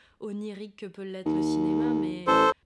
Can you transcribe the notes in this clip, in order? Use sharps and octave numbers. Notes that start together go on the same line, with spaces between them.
D#2
A1 A4 C5